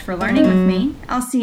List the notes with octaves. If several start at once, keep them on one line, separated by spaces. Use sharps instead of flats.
A3
G3
D#4
F#3